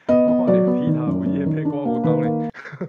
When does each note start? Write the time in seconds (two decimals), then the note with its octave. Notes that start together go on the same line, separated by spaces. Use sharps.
0.09 B3 D#5
0.28 B3
0.47 F#3 D5
0.67 B3
0.87 D#3
1.07 F#2
1.26 F#2
1.46 D#3
1.65 D4
1.85 A#3
2.03 D#3 B4
2.23 A#3